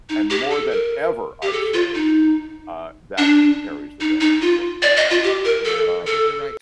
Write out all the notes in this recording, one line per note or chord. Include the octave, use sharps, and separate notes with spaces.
D#4
G4
A4
A#4
G4
A4
F4
D#4
D4
D#4
D#4
F4
D5
D#5
F4
G4
A#4
A4
A4